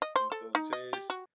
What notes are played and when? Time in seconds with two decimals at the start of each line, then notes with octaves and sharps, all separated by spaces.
0.02 D#5
0.16 C5
0.32 A4
0.55 D#4
0.73 D#5
0.93 G4
1.10 F#4